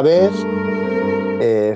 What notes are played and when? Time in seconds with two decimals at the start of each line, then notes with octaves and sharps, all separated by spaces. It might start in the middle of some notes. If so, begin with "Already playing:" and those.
0.16 G2 A#4
0.33 A3
0.50 G2
0.67 A3
0.84 C4
1.01 G2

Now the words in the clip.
vez eh,